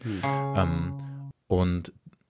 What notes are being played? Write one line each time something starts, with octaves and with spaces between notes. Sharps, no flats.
C#3